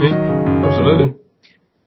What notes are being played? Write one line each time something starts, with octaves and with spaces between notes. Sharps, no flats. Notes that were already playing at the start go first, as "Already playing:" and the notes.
Already playing: D#3
F#3 D#5
C#3
F#2
F#2 C#5
F#3